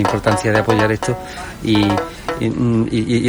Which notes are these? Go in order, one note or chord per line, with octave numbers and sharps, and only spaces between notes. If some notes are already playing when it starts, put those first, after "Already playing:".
F#3
G3
G3
F#3
G3
B3
A3
F#3
A3
G3
F#3
E3
E3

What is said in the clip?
importancia de apoyar esto y, el